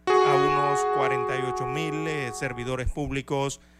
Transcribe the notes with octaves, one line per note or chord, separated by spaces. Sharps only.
F#4 G#4